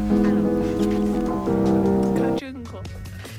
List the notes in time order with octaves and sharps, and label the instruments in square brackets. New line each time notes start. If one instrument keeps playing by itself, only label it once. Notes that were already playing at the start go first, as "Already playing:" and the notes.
Already playing: [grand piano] G#2
E3 G#3 B3
G#2
E3 G#3 B3
G#2
E3 G#3 B3
G#2
E3 G#3 B3
C2
C3 E3 G3 A#3
C2
C3 E3 G3 A#3
C2
C3 E3 G3 A#3